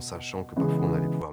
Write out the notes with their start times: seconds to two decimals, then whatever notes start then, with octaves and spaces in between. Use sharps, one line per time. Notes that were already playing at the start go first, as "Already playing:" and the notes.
Already playing: B2
0.56 C#3 E3 G#3 B3